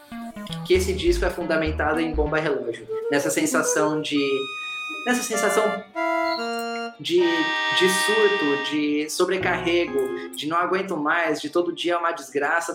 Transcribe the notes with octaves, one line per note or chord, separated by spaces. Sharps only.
A#3
G#3
E3
D#2
G#1
F#3
D#2
B3
A#1
D#3
A4
A#4
C#5
D#4
C4
B4
G#4
A#4
D#6
D5 F5
E4 F5
A#3 F6
D#4 G4
B1 F3 F4 F#4 C#7
C4 G#4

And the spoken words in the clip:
que esse disco é fundamentado em bomba relógio, nessa sensação de nessa sensação de, de surto, de sobrecarrego, de não aguento mais, de todo dia é uma desgraça,